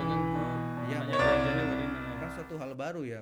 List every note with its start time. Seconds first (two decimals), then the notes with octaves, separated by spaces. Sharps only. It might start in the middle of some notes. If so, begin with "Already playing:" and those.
Already playing: B1 E3
0.35 B2
0.77 B2
1.13 C#5
1.19 C2 D5
1.62 C2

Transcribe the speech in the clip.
dongeng bu, Iya, mau dia dongeng, Bu. dengerin. eh. Kan suatu hal baru ya.